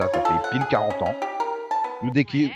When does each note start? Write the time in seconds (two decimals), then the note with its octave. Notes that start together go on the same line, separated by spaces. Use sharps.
0.01 C#5
0.13 F4
0.25 A4
0.44 F#5
0.61 G#4
0.75 D#5
0.90 C#4
1.06 C#4
1.22 G4
1.40 A#4
1.71 A5
1.84 B3